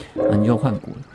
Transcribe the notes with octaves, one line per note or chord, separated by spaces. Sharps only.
D#4 C5 C#5